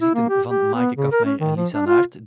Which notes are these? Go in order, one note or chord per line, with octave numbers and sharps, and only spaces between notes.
E4
A#3
G4
G4
B3
C#3
A#4
C#4
D#3
F3
D4
F4